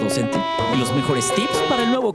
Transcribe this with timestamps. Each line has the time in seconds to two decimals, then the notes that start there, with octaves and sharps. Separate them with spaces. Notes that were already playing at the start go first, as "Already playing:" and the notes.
Already playing: C#4
0.32 E4
0.73 F#4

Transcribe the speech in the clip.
docente y los mejores tips para el nuevo